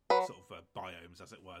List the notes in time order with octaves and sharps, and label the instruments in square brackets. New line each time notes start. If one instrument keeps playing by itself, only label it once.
[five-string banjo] F#3 B4